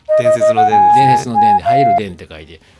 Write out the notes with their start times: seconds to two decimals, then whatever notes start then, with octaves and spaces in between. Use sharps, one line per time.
0.09 D#5
0.24 D#5
0.40 D#5
0.56 F#5
0.71 G#5
1.35 G#5
1.65 F5